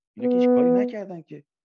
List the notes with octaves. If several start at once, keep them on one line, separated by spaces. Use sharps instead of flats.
B3